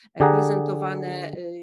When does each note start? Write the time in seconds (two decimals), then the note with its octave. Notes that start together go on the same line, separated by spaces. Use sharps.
0.20 D3 G4 G#4 F#5 A#5